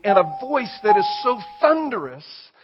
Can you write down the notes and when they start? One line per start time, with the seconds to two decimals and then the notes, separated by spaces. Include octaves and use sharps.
0.08 G5
0.88 G#5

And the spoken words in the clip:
and a voice that is so thunderous